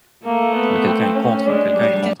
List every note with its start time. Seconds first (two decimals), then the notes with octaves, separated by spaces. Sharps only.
0.25 A3 A#3
0.55 B3
0.86 C4
1.15 C#4
1.46 G#3 D4
1.77 G3